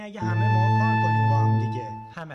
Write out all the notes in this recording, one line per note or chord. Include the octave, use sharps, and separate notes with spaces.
A2 A5